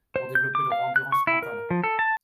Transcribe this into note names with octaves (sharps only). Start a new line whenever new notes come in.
C5
G6
D6
F5
F#6
C#6
E4
A#4
F3
A4
A5